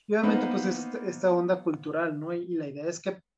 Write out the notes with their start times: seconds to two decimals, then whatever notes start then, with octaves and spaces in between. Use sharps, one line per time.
0.23 A#3 B3 D#4 B4 C5